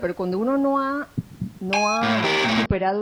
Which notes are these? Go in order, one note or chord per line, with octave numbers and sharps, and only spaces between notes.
G#5
A2
G4 A#4
A#2 A3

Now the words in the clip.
pero cuando uno no ha, no ha superado